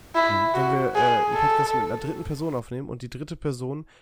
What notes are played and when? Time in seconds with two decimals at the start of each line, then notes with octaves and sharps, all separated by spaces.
0.15 E4
0.54 F#4
0.95 G#4
1.34 A4